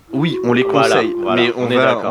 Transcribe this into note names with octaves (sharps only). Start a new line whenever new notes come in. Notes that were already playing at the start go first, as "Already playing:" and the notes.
E4
F#4
G4
F4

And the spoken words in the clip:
Oui, on les conseille, voilà, mais on, on est va, d'accord.